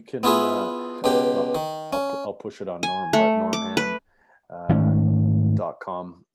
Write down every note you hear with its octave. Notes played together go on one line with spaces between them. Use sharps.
B3 E4 F4 G#4 E5
C#2 B2 G4
D#3
C#4
G#5
A3
D6
B4
G#2 D#3 A3 C#4